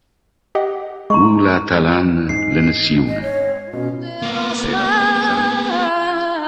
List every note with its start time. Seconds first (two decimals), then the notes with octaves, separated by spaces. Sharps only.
0.55 G4 D#5 F#5
1.10 G#3 A#5 C6 C#6
2.29 G#2 C7
3.08 D#5
3.22 C#5
3.73 B2 C#4
4.22 A#3 B3